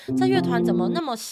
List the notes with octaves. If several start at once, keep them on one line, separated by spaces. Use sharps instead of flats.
C3
F3
A#3